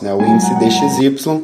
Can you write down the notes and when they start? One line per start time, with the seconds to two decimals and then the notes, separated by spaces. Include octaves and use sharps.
0.20 G#2 F#3 G#5
0.31 A#5
0.44 F#5
0.56 F#5
0.68 A#5
0.79 A#5